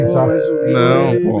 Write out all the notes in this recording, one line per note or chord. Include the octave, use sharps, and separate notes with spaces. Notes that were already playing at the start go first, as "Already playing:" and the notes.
Already playing: A#4 D5
A#4
C5